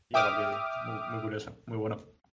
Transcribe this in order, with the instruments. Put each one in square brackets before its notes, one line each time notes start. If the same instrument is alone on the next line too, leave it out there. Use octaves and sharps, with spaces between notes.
[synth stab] E5 G5 D6 D#6 F6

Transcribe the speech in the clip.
Y a partir de muy, muy curioso, muy bueno.